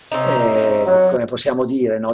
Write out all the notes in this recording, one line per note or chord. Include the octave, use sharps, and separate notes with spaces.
C3 C#4 D#4
F#3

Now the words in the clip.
eh, come possiamo dire, no?